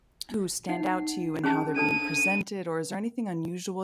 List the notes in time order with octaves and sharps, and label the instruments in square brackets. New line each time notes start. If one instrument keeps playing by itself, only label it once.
[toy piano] D#4 F#5
C#4 G#4 A5
[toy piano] D4 A4 A5 [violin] D#7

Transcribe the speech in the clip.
who stand out to you and how they're being presented or is there anything unusual